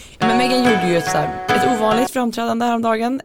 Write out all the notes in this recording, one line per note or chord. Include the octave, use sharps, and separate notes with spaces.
F#3
B3 E4 A4
F#3
B3 E4 A4
F#3